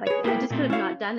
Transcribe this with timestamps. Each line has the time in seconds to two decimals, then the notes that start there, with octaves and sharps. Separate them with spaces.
0.07 G#4 B4 C#5
0.24 A3 A#3 E4 G4 A#4
0.50 A#2 A3 C4
0.70 C#4 E4 F#4 F5